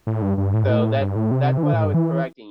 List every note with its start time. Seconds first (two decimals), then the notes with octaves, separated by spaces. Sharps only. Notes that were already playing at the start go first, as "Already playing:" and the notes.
0.07 A2
0.22 G2
0.37 G2
0.54 A2
0.63 G2
0.69 A2
1.00 G2
1.16 A2
1.31 C3
1.57 E3
1.63 D3
1.73 A2
1.84 G2
1.94 E3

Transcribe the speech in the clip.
so that's that's what I was correcting